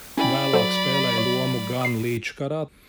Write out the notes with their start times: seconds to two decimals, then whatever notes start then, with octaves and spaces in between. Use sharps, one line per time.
0.17 C#4 E4 D5 G5 B5
0.53 F#3 A4 C5
1.18 C#5
1.81 D#6 C7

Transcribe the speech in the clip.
vēlāk spēlēja lomu gan līčkarā,